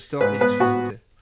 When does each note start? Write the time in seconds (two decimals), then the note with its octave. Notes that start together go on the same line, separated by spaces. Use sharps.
0.21 G#2 B4
0.41 B3 B4
0.60 B3 F#4